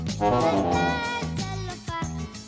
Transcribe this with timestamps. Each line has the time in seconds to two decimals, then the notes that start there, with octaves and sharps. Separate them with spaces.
0.20 G#2
0.30 B2
0.40 E3
0.50 G2
0.61 F2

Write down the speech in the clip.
Ma te lo fa,